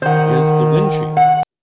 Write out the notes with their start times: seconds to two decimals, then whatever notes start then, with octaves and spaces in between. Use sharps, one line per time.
0.02 D#3 C5 F#5
1.17 F#5